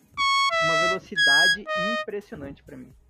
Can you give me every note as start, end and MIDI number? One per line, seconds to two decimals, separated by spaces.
0.18 0.47 85
0.51 0.94 76
1.18 1.52 92
1.68 2.01 75